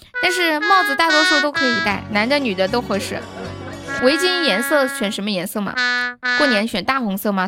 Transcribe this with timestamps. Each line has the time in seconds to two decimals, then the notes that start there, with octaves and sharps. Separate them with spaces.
0.15 B4
0.61 G#4
1.09 F#4
1.55 E4
3.89 C#4
5.76 B3
6.24 B3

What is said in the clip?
但是帽子大多数都可以戴，男的女的都合适。围巾颜色选什么颜色嘛？过年选大红色嘛？